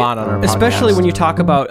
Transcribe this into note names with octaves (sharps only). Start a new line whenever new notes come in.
G2
F3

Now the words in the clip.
lot on our podcast especially when you talk about